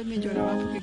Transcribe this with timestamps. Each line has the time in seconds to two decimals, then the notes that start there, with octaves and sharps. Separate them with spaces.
0.16 G#3
0.34 C4 D#4 G#4
0.52 G#3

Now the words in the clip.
y me lloraba porque